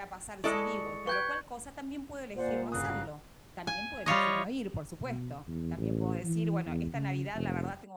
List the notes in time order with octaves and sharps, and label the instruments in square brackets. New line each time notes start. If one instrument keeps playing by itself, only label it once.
[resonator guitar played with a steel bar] G#3 A4 D5 [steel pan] E4 D#5 [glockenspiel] C#6 C#7
[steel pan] B4 G5 [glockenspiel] C#6 G6 G#6
[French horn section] A#2 [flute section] C5 D5 F#5
[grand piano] G1 C#3 D#6 [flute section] F5 F#6
[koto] G#5
G3 F4 C#5 D#5
[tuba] B2
E2
A1
E3
E2
C#3
F1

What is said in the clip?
a pasar si digo tal o cual cosa, también puedo elegir no hacerlo. También puedo elegir no ir, por supuesto. También puedo decir, bueno, esta Navidad la verdad tengo